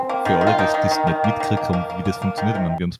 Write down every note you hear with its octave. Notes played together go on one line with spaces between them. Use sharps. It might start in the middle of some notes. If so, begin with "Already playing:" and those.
Already playing: C4
A#3
D#3
D#3
F4
A#3 D#4
D#3
D#3
D#3
A#3
D#3
A#3
A#3
A#3
A#3
A#3
D#3
C3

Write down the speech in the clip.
für alle, die es nicht mitgekriegt haben, wie das funktioniert, ich meine, wir haben es